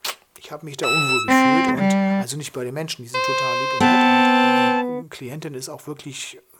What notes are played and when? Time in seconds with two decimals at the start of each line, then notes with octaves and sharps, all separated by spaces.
0.84 E6
1.28 C4
1.79 G3
3.14 C5
3.80 B3 C4 A5